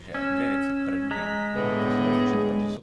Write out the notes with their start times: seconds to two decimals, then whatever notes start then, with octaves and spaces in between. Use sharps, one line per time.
0.14 C#4 E6
1.11 G#3 A#5 B6
1.55 A2 D3 B3 G#4
2.34 G#3